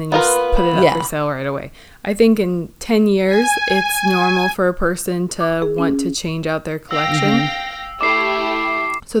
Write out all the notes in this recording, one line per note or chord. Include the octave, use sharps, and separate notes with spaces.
B3 F4 A#4 B4
B5
G#5
D6
G#4
C#4
F5 G5 E6 A#6
A3 E4 G4 D6 C7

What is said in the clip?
then you put it up Yeah. for sale right away. I think in 10 years it's normal for a person to want to change out their collection. Mm-hmm. So